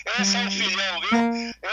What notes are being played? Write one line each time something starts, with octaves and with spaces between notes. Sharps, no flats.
G3
A#3